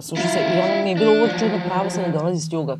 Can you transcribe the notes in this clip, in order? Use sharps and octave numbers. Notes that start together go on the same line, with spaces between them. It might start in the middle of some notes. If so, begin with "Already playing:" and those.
E4 F4
D4
F3 F#3